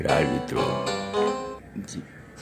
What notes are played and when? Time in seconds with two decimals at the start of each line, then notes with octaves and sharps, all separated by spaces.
0.09 B3 G4 A4 C#5 D5
0.56 C3 E3 G3 C#4
0.87 G2 D4 F5 D6
1.14 G#3 B3
1.27 C4